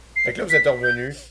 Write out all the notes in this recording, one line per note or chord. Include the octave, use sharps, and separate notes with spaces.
C7
B6
G6